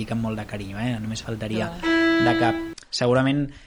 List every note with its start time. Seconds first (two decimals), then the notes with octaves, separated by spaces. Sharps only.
1.83 E4